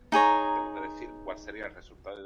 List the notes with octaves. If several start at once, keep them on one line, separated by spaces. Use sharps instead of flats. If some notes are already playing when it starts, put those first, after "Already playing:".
D#4 G#4 C#5 A#5